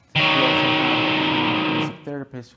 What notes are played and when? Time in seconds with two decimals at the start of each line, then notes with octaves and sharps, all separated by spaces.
0.16 D#3 F#3